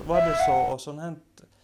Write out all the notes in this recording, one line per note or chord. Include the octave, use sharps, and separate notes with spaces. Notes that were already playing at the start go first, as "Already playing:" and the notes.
E5
F#5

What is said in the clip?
var det så och sånt här